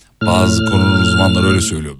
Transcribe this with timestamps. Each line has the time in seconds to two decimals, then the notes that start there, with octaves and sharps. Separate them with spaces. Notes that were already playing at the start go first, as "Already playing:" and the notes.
0.21 A2 F6